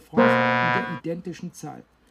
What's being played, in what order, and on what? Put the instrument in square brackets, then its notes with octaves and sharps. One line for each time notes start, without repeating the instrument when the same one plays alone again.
[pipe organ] B2 [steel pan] A#3 A#4 C5